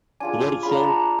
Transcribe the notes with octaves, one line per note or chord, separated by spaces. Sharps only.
D4 F4 G#4 G#5
D4 F4 G#4 B5
A#5
A5
A#5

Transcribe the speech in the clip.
tvorcov